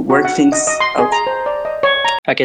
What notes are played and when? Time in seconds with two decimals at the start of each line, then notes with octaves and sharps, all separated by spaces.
0.10 F#4
0.25 F#5
0.52 D#5
0.67 D#5
0.80 C6
0.99 G#4
1.12 A#5
1.27 C5
1.46 D5
1.65 D#5
1.83 C#5
2.05 A#5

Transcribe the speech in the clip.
work things out. Okay,